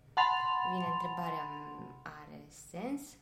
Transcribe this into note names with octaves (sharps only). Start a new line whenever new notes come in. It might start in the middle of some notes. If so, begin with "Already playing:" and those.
F#5 A5 B5 C6 A6 F7